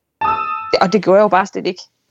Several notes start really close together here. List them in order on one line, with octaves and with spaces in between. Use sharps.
A5 D#6 E6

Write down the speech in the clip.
og det gjorde jeg jo bare slet ikke.